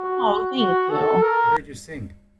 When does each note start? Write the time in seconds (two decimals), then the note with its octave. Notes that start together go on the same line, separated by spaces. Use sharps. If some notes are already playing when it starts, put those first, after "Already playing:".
Already playing: F#4
0.57 F#4
0.90 A4
1.22 A#4